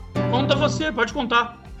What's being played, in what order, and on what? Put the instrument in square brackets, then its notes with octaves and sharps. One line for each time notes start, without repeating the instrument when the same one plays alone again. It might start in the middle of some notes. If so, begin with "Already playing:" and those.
[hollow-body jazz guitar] B1 B2 G3 D4